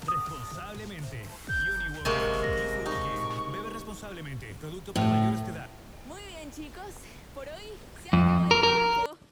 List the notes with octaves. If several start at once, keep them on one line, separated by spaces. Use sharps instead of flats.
D#6
G6
C3 G#3 A#3 C#6
A#6
D#4 C#6
A2
F2
A#4
A#4